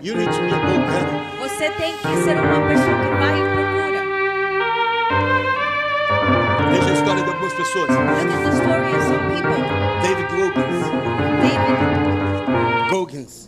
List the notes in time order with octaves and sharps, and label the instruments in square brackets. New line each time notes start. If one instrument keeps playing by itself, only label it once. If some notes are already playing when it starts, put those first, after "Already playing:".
[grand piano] F3 [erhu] G#4
[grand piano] D#3
F3
D#3
D3
C3
D#3
D3
[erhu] G#4
[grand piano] D#3
[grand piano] F3 [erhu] G4
[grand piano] F3
D#3
D3
D#3
[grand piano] D3 [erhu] G4
[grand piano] C3
A#2
G#2
[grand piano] G2 [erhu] G4
[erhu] G4
A#4
[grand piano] G2 [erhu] C5
[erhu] D5
[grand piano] G#2
G2
C3
A#2
G#2
[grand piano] D3 [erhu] A#4
[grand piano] C3
D3
[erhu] C5
[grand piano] C3
D3
[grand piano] D#3 [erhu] G4
[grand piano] F3
D3
D3
C3
[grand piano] A#2 [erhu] G4
[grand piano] C3
D#3
D3
C3
D3
F3
D#3
[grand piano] C3 [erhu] G#4
[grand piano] G2
G#2
G#2
[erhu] G4
[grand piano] C3 [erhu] G#4
[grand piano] F3
D#3
C3
A#2
D3
D3
A#2
C3
G#2
C3
D3
D3
G2
G2
C3
[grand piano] A#2 [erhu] A#4